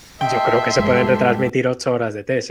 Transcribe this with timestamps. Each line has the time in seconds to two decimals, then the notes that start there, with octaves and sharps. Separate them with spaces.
0.21 D#5 E5 G5 A5 C6
0.80 G2 G#3 G4 A4